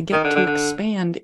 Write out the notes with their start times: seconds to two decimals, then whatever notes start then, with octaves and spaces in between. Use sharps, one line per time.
0.12 D#3
0.24 D3
0.36 D3
0.47 D3